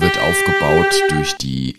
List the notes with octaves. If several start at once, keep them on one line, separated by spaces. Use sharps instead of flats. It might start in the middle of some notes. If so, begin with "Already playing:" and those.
G4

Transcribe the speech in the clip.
wird aufgebaut durch die